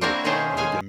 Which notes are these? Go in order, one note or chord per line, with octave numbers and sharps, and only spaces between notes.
A#3 C4 D4 E4 F#4 A#4
B2 D#3 A3 C#4 G#4 C5
G#3 F5 G#5